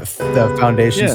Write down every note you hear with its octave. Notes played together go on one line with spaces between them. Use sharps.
C#2 C#3 G3 B3 B4
B4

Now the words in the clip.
that the foundation Yeah.